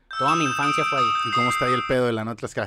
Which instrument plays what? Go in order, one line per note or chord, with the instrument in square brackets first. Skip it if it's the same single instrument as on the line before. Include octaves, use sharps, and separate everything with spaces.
[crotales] E6 G6
D#6 E7
G6
D#6 D7
G6
D#6
G6
D#6 C7
G6
D#6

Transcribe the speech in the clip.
Toda mi infancia fue ahí. ¿Y cómo está ahí el pedo de la Nueva Tlaxcala?